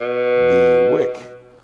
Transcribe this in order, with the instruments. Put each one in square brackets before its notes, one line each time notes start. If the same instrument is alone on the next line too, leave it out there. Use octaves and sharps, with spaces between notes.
[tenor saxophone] B2